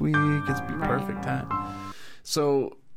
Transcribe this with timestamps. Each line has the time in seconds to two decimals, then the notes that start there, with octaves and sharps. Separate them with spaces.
0.14 G2 D6 G6
0.48 A1
0.82 G3
1.16 A1
1.50 G2 C6 E6